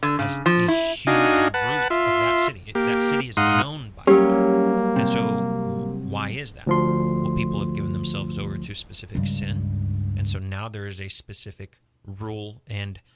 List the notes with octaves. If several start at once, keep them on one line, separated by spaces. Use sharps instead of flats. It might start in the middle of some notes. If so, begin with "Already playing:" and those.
D3
C#3
F3
E4
D4 D#4 F#4 D#5 F5 G#5
B4 F#5 A5
F4 E5 C6
A#3 G4
G#2 D#4 F5 F#5 C6 D#6
F#3 G3 A#3 C#4 G4
C3
D2 F3 C6
C#2 G2